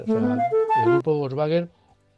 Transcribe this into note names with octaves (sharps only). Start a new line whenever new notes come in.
A3
B3
F5
A4
A5
F4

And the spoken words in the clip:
O sea, el grupo Volkswagen